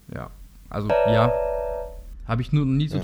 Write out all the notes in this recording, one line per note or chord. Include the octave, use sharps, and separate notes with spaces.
B4 C#5 D5 E5 A5 A#5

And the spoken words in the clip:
ja. also ja, habe ich nur nie so ja.